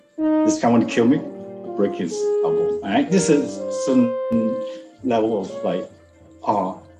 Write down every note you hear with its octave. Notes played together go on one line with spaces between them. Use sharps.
D#4
C#4
A#2 G3
F4
G#4
G2 G3 A#4
C5
A#2 G#3
C#5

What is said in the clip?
This guy want to kill me. I break his elbow. All right. This is some level of like, uh,